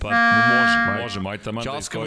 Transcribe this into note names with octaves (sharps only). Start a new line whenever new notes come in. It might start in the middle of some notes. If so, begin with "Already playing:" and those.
A#3